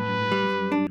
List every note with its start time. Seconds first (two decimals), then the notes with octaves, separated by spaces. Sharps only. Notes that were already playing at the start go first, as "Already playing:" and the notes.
Already playing: A2 B4
0.32 G3
0.72 D4